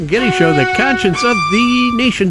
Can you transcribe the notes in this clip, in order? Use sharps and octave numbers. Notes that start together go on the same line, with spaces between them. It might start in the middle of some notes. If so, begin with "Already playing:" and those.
F#4
D6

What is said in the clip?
and Getty Show, the conscience of the nation.